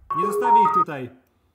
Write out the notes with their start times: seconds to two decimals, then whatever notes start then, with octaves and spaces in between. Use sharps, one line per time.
0.10 C#6
0.23 G#4
0.44 A#5
0.65 D#6